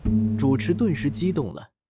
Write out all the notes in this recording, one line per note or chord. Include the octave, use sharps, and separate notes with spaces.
G#2 A3